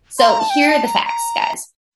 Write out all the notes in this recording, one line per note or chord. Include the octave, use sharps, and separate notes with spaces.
C6
A#5
A5
G5
A5
A#5
A#5